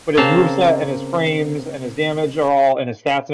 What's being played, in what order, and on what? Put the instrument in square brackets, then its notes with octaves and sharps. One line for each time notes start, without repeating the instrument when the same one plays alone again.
[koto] C#3 A#3 C4 C5 F5 A5